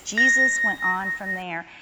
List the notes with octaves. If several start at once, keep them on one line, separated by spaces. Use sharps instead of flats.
A#6